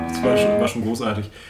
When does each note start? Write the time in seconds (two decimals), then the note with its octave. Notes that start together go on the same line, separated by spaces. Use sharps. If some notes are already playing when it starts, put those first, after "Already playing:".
Already playing: E2
0.23 G#3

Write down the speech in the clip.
Das war schon, war schon großartig.